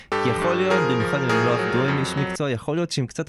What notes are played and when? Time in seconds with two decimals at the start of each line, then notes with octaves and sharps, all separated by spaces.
0.12 G2 G4 A4
0.42 G2
0.70 F3 G#4 A#4
1.00 F3
1.29 A2 G#4 A#4
1.59 F#3
1.88 F2
2.17 F#3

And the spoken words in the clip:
כי יכול להיות, במיוחד אם הם לא עבדו עם איש מקצוע, יכול להיות שעם קצת